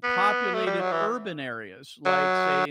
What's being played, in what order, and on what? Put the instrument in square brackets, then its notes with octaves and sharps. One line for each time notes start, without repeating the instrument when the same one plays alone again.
[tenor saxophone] B3
A3
G3
F#3
E3
F#3